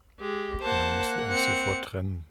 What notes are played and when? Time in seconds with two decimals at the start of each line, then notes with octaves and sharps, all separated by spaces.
0.19 G#3 G4
0.62 A#3 C5 F#5 A5
1.30 C4 C#7